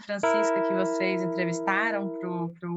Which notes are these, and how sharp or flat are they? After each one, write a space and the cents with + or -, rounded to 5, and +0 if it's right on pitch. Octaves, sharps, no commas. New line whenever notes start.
E4 +0 A#4 +0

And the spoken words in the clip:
Francisca, que vocês entrevistaram para o